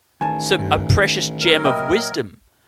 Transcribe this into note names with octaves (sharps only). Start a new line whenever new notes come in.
A1 D#3 G#5 A5
F#3 A#4
A#2 D#5 E5 G5 B5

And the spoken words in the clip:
So Yeah. a precious gem of wisdom.